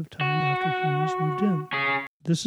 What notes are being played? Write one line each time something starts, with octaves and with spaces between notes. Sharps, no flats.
F#4
C#4 G#4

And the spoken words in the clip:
of time after humans moved in. This